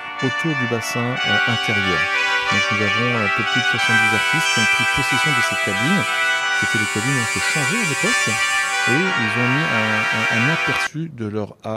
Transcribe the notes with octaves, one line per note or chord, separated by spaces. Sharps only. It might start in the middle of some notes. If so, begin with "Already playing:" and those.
Already playing: A#3 D4 F#4
D5
D5
E5
C#4 G4 F#5
F#5
D5
B4
D5
D5
E5
F#5
B3 E4 G4 G5
F#5
G5
G5
F#5
E5
G5
F#5
G3 C#4 G4
D5
B4
C#5
D5
D5
B4
G3 A#3 C#4 E4 G4 A#4
A#4
A#4
A#4
B4